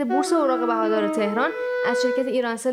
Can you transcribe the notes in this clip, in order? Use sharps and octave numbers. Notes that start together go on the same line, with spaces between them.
F#4
E4
E4
D#4
A4
B4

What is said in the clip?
بورس اوراق بهادار تهران از شرکت ایرانسل